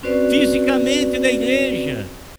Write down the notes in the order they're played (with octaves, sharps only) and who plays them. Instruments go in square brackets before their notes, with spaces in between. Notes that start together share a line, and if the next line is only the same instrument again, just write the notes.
[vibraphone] C4 C#4 F#4 B4 C5 D5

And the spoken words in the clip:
fisicamente da igreja.